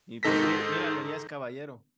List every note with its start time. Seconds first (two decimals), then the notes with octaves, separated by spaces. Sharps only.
0.23 G#2 D#3 D#4 A4 A#6 B6